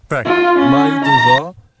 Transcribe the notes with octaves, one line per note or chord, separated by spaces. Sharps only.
F4
C#4
A#5